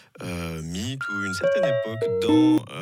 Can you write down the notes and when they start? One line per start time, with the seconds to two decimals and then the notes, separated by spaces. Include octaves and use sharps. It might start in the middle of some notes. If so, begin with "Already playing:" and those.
1.01 F6
1.44 C#5
1.63 E5
2.02 A#4
2.29 D#4